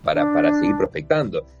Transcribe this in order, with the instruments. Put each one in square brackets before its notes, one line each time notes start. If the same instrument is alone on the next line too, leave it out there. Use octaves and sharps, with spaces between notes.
[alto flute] D4